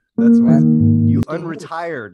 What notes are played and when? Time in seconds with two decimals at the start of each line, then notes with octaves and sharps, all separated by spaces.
0.18 A#3
0.48 D#3
0.80 G#2